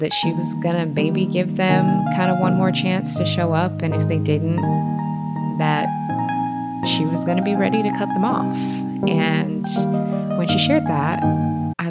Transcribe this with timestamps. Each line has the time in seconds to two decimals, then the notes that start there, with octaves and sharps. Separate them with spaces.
0.11 G#5
0.23 D#3 G3 A#3 D#4 A#5
0.96 D#3 G3 A#3 D#4
1.69 C3 D#3 A#3 D4 G#5
1.88 G#5
2.06 F5
2.25 F5
2.43 C3 D#3 A#3 D4
3.16 G#2 D#3 G#3 D#4 D#5
3.89 G#2 D#3 G#3 D#4
4.58 A#5
4.63 D#3 G3 A#3 G#5
4.99 A#5
5.36 D#3 G3 A#3 A#5
5.61 G#5
5.78 G#5
5.85 G5
6.09 A#2 F3 C4 D#4 G#5
6.19 A#5
6.29 G#5
6.83 A#2 F3 C4 D#4 A#5
7.15 D#5
7.28 F5
7.43 G5
7.55 C3 G3 C4 D#4 G#5
7.74 G#5
7.93 A#5
8.10 G#5
8.29 C3 G3 C4 D#4 G5
9.03 D#3 G3 A#3
9.64 G5
9.76 D#3 G3 A#3 F5
9.94 D#5
10.13 D5
10.31 D#5
10.49 G2 D#3 A#3 D#4 F5
10.86 G#5
11.13 G#5
11.22 G2 D#3 A#3 D#4 G5